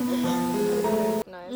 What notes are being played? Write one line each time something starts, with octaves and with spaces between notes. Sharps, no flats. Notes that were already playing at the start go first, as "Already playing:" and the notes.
Already playing: B2 B3
F3
G#3
A3 A#5